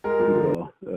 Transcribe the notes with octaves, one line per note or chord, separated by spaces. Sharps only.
G#3 A#4
F3
D3